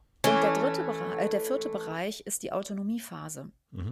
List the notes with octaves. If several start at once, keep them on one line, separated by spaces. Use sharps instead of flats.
E3 A3 C#4 C6 D6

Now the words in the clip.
Und der dritte Bereich, äh, der vierte Bereich ist die Autonomiephase, mhm.